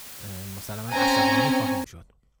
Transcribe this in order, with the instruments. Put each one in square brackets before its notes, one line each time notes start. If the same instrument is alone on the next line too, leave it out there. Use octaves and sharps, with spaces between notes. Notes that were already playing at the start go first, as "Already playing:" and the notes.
[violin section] C4 C#4 G#5 A#5